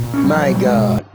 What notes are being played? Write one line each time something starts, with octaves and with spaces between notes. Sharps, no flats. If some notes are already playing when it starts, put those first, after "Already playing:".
Already playing: A#2
C#4
G3
F3
F#3
G3
G#3
B2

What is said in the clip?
My God.